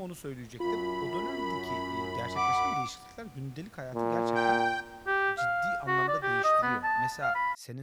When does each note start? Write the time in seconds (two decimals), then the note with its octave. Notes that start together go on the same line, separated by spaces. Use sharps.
0.60 F#2 F4 B5
2.37 F#5 D6
3.94 A#2
4.35 G5
5.07 G4
5.38 F5
5.87 F#4
6.08 D5
6.23 G4
6.44 D#5
6.63 B3
6.84 A5
7.22 F5
7.35 B5